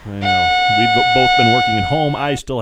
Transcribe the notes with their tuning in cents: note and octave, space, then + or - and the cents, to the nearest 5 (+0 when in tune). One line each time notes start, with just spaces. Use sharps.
F#5 -25